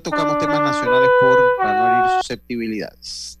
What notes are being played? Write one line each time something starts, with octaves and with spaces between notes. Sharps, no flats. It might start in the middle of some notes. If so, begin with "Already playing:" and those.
D4
D4
B4
F#4